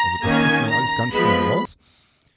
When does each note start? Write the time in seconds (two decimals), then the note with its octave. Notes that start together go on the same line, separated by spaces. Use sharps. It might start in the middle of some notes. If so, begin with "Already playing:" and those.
Already playing: A#5
0.24 D#3 A#3 C#4 G#5
0.68 A#5
1.13 F3 G#3 B3 B5